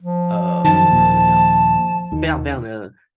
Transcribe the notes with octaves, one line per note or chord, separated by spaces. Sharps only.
F3
F#2 D#3 A5
D#2 A#2
D#2 D#3